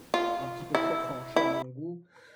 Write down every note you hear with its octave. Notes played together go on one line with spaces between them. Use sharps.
F4
E4
E4